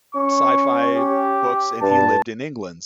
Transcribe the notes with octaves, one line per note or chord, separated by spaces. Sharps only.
C#4 C#6
G4
G2 A5